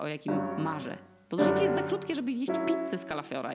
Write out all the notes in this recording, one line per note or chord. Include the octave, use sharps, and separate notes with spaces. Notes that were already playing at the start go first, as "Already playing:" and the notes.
G2 F#3 C#4 F#4
F#2 D3 G3 D4
F#3 C#4 E4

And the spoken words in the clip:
o jakim marzę. Bo życie jest za krótkie, żeby jeść pizzę z kalafiora.